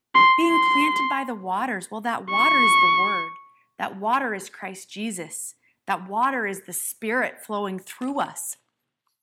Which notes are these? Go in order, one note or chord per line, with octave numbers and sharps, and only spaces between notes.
C6
C6
C#6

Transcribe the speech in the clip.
being planted by the waters, well that water is the word. That water is Christ Jesus. That water is the spirit flowing through us.